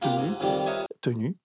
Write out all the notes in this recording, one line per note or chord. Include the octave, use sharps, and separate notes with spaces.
A#3 F4 G4 A#4 B4
G#2
F2 D#3 G3 G4
A#4 B4 C#5 D#5 E5 G#5